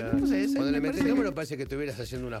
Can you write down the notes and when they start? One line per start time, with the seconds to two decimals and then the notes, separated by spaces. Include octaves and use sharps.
0.13 C#4
1.00 C#4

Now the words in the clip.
sea, No sé, eso cuando me le metés número que- parece que estuvieras haciendo una